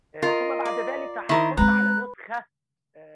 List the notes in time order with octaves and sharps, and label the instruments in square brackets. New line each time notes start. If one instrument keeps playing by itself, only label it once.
[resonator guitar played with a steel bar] F4 A#4 [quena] D#5
[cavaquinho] D5
[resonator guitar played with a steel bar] D#3 [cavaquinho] E4 A#4 C5
[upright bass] G#3 C4 [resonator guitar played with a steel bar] B4 [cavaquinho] A#5 [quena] F#6